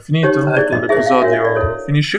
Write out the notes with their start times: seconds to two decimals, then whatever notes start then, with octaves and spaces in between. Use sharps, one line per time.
0.23 D#4 G4 C5 C#5
0.57 E4 G#4 C5 D5
0.72 D#5
0.89 E4 G#4 C5 E5
1.06 F5
1.22 D4 F#4 A#4 C#5 E5
1.33 D#5
1.45 D5
1.55 E4 A4 C#5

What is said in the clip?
finito. È tutto. L'episodio finisce